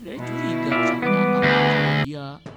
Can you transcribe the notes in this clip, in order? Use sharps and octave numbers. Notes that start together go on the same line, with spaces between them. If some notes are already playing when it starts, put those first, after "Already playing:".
B2 E4
A#2 D5 E5 F5
E3 G3 G#3 B3 B4 D6
D2 G#4